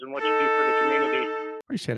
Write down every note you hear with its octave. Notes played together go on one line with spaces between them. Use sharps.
D#4 A4